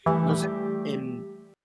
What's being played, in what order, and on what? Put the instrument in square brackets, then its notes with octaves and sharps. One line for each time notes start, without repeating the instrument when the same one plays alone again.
[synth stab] E3 [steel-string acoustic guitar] G3 A3 [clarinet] G4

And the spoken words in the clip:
Entonces, em,